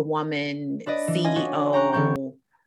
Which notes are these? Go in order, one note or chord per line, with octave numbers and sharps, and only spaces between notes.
D4 B4 D5 D#5
E3
F4 D#5 G#5 D#6
C#4 D4 F#4
G5 A#5 C#6 F#6
D3 E3 B3 C#6 G6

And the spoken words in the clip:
woman, CEO,